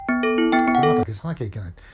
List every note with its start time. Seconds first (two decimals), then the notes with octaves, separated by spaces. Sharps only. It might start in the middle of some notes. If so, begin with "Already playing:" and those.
Already playing: G5
0.09 B3
0.23 A4
0.38 E4
0.52 B3 G5
0.68 B3
0.75 F#5
0.83 A4